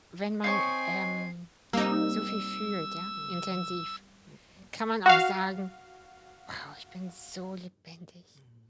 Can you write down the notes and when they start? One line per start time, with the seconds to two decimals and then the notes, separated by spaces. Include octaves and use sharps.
0.44 C4 D#4 C#5 G#5 C#6 C7
1.73 G3 A#3 C4 D#4 E6
5.06 F#4 F5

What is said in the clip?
wenn man ähm, so viel fühlt, ja, intensiv, kann man auch sagen, wow, ich bin so lebendig.